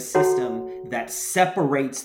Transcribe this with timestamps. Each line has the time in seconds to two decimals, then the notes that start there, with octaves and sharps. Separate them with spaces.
0.15 F#4 A4 C#5 F#5 A#5 C6